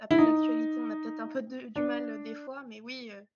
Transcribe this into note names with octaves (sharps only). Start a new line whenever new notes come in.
E4
D#4
D4